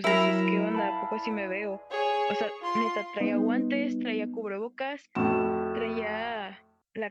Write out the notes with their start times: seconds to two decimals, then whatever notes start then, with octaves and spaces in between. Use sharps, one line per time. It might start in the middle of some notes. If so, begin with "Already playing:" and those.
0.04 F#3 E4 A#4 E5 A#5
0.75 F5 A5 B5
1.91 G#4 C#5
2.61 F4 C6
3.20 G3 B3 D#4
5.15 F2 A2 F#4 E7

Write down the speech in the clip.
dices, ¿qué onda? ¿A poco así me veo? O sea, neta, traía guantes, traía cubrebocas, traía la